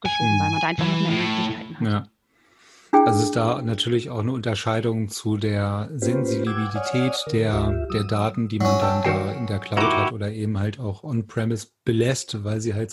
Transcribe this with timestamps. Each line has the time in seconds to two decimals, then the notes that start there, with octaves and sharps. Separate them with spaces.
0.05 G#5
0.79 E3
1.09 A2
2.93 D4 E4 G#4 G5
6.02 A#3 C#4 F4 G4 B4 C5
6.46 F#5 G5 D6 E6 G#6
6.76 C#5 D5 F#5 G#5 D#6 F6
7.27 D3 A#4
7.53 D2 F4 G4 E5
7.90 F#3 D#6 E6
8.61 A2 F#3 C#4
8.81 G5 A5 E6
9.05 D#3 F#4 G5 C7 C#7 E7
9.77 A2 D#3 E4 F#4 G4 A#5 D6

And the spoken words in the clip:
geschoben, mhm. weil man da einfach noch mehr Möglichkeiten hat. Ja. Also ist da natürlich auch eine Unterscheidung zu der Sensibilität der, der Daten, die man dann da in der Cloud hat oder eben halt auch on-premise belässt, weil sie halt